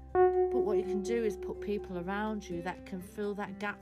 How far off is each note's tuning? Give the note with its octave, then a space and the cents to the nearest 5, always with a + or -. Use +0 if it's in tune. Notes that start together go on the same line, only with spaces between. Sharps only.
F#4 -20